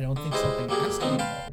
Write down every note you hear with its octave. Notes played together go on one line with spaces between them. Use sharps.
D3
G3 G#3 E4 B4 C5 D#5
F#3 G3 A#3 G4 G#4
D3 D#3 F3 B3 C4 D#4
B4 F5 G5 A5 B5 C6